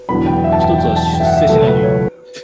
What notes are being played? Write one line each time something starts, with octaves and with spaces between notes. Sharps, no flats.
E1 E2 D3 F#3 B3 B5
G5
E5
A5
G5
G5
A5
G5
E5
F#5
E5
C#2 B2 F#3 A3 A4
B4
C#5